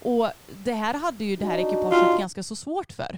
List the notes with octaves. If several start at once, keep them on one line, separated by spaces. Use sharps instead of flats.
D4 D#4 F#4
F4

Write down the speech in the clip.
Och det här hade ju det här ekipaget ganska så svårt för.